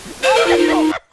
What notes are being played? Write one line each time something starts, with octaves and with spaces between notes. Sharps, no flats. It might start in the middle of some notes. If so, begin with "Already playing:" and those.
C5
A#4
F4
D#4